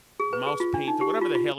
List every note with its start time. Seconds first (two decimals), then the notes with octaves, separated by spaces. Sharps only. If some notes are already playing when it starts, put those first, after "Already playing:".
0.20 G#4
0.33 B4
0.47 G#4
0.60 F4
0.74 D4
0.87 D#4
1.01 G4
1.21 F4
1.35 F4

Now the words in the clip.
mouse paint or whatever the hell